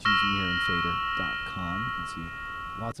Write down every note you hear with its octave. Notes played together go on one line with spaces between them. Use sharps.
C#6 E6 F6 A#6 E7 G7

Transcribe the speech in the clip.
she's mirinfader.com. You can see lots